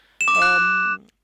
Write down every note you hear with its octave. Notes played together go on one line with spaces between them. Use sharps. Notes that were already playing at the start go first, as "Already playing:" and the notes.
E7
D6
E7
F#6